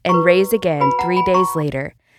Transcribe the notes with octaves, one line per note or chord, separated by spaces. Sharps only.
F#4 B4 A#5 C#6
F#4 B4 G#5 B5
B5
F#5 A#5
G#5 B5
A#5 C#6